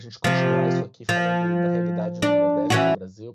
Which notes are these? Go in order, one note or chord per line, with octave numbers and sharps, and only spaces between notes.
C3 F3
F3
D4
E3 C#4 F#4